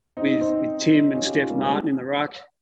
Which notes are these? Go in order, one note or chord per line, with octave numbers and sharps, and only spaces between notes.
C4 D#4
C4 D#4
C#4 F4
D#4 G4
C#4 F4
G3 A#3
G#3 C4